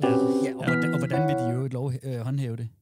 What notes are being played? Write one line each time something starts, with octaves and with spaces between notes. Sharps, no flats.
C4 C#4 F#4 G4 B4
E3 B3 F6 B6
E4 C#5 F#5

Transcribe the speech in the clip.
Ja. Ja, og, Ja. Hvordan, og hvordan vil de jo et lov øh, håndhæve det?